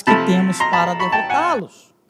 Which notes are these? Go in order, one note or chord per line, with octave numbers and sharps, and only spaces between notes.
C3 F3 A3 A5 B5
A#5 C6
A5 B5
B5 C#6
G5 A5
F#5 G#5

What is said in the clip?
que temos para derrotá-los,